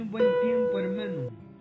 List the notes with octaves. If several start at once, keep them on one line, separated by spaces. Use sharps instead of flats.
B4